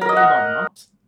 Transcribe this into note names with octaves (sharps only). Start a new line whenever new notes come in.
A#4
D#5
F#5